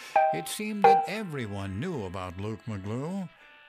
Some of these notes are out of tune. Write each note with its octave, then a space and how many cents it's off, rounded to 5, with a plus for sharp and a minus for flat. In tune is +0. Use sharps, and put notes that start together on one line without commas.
D#5 +20 G5 +0
A#4 +0 G5 +0